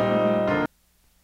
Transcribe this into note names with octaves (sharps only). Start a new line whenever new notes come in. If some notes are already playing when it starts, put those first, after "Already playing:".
Already playing: A#2 G3 C4 D#4
D3 F3 A#3 F4